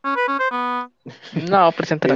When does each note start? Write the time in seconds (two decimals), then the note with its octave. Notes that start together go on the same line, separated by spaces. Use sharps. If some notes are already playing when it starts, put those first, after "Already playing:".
0.05 C#4
0.16 B4
0.28 C#4
0.39 C5
0.51 B3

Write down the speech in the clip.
No, preséntala.